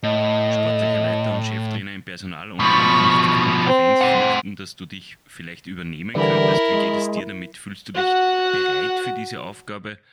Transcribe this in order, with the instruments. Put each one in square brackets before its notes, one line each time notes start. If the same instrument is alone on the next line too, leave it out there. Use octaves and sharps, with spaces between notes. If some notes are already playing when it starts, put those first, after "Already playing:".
[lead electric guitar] A2 [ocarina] D#5
[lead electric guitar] B2 F3 [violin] B5 C#6
[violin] C4
[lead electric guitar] C5 F#5
[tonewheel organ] D3 E3 G3 [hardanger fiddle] E4 A#4
[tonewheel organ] G#3
[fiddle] F#4 F#5